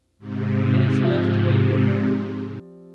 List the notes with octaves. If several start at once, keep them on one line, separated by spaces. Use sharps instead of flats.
G#2 C3